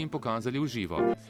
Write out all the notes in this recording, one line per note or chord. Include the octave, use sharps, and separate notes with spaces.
A#2 G3 F4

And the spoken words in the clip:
in pokazali v živo.